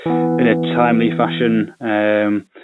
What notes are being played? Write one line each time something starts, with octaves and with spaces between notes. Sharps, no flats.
E3 B3